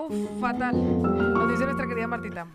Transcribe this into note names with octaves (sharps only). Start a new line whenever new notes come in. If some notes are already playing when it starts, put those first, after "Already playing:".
G#3
G#3
B3
B3
F2
F2
G3 E6
A#3 F6
F3 C#6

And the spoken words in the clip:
Uf, fatal. Nos dice nuestra querida Martita.